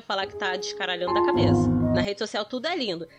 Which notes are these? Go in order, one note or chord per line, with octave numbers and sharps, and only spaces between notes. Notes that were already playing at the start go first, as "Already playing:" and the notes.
G#4
F4 G#5 A5 C6
G#1 E2
D#5